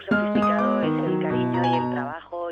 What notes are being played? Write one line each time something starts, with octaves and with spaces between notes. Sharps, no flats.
G#3 F6
G#3
D#6
B3 D6
D#3
F#3
B2
B2 A#5
G#5
A#5
B2